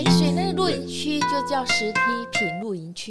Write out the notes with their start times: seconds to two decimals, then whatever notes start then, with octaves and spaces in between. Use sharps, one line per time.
0.06 F2
1.21 B4
1.69 F5
1.95 C5
2.35 F5